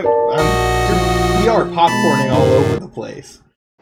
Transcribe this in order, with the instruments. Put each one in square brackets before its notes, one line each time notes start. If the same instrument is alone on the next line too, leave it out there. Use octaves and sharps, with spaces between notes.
[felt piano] A#4 D5 A5
[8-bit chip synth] A#1 F#4 D#5
[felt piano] F3
[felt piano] B2 G#3 [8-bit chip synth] A5 B5
[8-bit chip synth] F#2 A2 [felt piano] D3 A#4